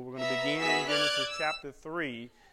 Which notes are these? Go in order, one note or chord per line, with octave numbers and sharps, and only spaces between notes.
B3 E5 A#5
B3 F#4 G#4 E5 E6 B6
D5 D6 F6 F#6 G#6
E6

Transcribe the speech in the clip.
We're going to begin in Genesis chapter 3